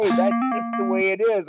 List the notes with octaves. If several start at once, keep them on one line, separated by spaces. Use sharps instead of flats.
A#3
A#3
C4
A#3
A#3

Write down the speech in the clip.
hey, that's just the way it is.